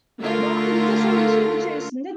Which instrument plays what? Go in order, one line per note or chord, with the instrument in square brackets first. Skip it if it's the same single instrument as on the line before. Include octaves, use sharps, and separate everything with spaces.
[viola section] D3 A3 F4 A#4